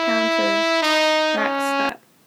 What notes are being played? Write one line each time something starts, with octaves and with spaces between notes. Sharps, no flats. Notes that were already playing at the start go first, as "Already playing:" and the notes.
Already playing: E4
D#4
C#4